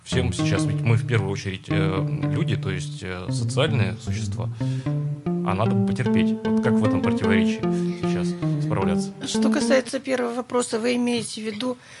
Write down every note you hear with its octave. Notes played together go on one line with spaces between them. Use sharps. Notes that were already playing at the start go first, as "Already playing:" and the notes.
F2
D#3
D#3
D3
D#3
D3
D3
C3
A#2
C3
A2
G2
A2
G2
A#2
C3
D3
F3
G3
A3
A3
A3
C4
A#3
A3
F3
F3
D#3
D3
D#3
G3
A3
A#3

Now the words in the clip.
Всем сейчас, ведь мы в первую очередь люди, то есть социальные существа, а надо бы потерпеть. Вот как в этом противоречии сейчас? справляться. Что касается первого вопроса, вы имеете в виду,